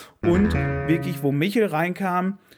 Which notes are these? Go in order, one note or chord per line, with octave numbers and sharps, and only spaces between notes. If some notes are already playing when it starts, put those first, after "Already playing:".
G#2
E2
E2
C#3